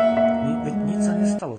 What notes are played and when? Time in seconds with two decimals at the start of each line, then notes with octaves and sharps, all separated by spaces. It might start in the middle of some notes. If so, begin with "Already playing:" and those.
Already playing: A#3 E5 F#5
0.17 E5
0.69 G#3